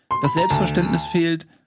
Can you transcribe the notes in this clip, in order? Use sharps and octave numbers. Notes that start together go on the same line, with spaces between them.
C6
B5
A#5
D2 A5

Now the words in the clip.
das Selbstverständnis fehlt,